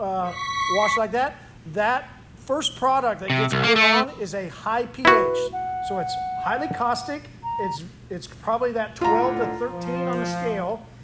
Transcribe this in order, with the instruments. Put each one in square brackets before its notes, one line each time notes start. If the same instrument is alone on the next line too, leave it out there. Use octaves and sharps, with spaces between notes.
[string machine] C#6 B6
[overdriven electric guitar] C3
C2
A#3
A3
[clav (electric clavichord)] E4 F#4 [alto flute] B4
[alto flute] F#5
A#5
[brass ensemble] A2 D3 F#5 [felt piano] F4 A#5
[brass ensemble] F3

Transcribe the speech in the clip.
uh, wash like that, that first product that gets put on is a high pH. So it's highly caustic. It's it's probably that 12 to 13 on the scale,